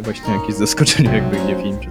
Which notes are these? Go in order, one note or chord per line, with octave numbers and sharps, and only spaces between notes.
C#4 D#4 A#4
C3 F#3 A3
C#4 C5 G#5 A#5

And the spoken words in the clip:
właśnie jakieś zaskoczenie, jakby nie film czy